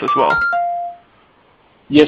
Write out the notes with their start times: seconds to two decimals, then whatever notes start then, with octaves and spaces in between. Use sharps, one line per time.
0.08 D6
0.19 A#5
0.30 F6
0.41 F6
0.53 F5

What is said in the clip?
as well? Yeah.